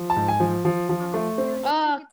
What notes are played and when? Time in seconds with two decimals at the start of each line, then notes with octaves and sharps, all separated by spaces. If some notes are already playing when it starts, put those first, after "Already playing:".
Already playing: F3
0.10 A5
0.16 G#2
0.28 G#5
0.40 F3
0.65 F3
0.89 F3
1.14 A3
1.38 C4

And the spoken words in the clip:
Makanya, ya Oke.